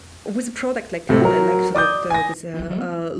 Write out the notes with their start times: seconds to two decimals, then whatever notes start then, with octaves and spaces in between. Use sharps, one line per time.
1.09 A2 C3 A4
1.22 F#3 A#4
1.75 D5 D6 D#6 G6
2.10 G#5 A#6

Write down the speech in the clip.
with a product like like uh, with mm-hmm.